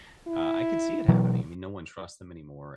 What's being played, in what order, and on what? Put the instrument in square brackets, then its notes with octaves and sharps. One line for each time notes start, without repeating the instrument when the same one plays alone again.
[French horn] E4
[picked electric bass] B2 E3 F#3